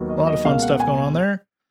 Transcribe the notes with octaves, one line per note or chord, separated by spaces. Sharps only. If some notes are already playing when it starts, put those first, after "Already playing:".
Already playing: D#2 D#3 F#3 B3
D#5
D#5
C#2 B2 A#3 F5
F#5
G#5